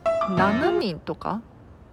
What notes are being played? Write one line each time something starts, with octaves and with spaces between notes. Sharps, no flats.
E5
D6
F#2
F4